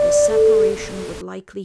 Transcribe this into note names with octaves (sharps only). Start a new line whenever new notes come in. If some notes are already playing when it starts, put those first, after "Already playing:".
Already playing: D5
A4